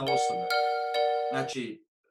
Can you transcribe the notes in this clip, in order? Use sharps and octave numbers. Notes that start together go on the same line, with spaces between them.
A#4 D5 F#5
A#4 D5 F#5 F6
A#4 D5 F#5